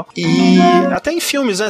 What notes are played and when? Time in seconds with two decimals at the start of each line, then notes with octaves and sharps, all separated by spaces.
0.24 F#3 A#3 C4
0.39 A#3 D4 F5
0.55 F4 G#6
0.80 C#5